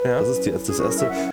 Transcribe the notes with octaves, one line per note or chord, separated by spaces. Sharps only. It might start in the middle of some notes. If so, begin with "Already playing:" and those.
Already playing: B4
F#3 C#4 E4
F#3 C#4 E4 G#4
F#4
A#4
E5
F#3 C#4 E4 F#5